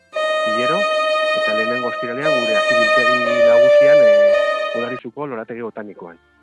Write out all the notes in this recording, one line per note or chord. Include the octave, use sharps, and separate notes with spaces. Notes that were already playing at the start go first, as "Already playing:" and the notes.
D#5
D#5
D5
D#5